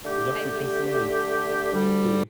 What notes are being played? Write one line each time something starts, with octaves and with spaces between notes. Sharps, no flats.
D3 A3 G4
D2 D3 G3